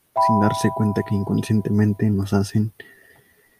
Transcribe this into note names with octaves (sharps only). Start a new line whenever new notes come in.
E5 G5 B5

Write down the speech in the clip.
sin darse cuenta que inconscientemente nos hacen